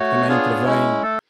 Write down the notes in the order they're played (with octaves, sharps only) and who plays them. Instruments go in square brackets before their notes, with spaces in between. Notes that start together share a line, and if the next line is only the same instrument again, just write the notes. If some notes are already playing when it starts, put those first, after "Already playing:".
Already playing: [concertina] A3 F#4 C#5
B3 D4 F4 G#4
G#3 C#4 E4
A3 A4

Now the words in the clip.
que também intervém